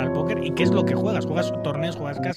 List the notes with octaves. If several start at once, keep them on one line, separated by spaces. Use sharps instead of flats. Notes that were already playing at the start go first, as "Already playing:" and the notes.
Already playing: F2 C3 E3 C#5
A2 F#3 B3
D#5
E5
C3 F5